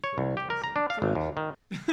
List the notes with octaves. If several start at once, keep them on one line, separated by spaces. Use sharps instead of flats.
C#5
C2
G4
A#4
A#5
D4
F5
G#1
D#2
D#3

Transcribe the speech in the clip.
foi o que aconteceu. Pois,